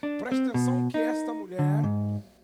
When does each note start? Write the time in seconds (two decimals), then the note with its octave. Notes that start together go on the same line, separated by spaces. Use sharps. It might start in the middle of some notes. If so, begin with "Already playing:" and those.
0.03 D4
0.32 C4
0.54 B2
0.94 D#4
1.59 D3
1.83 G#2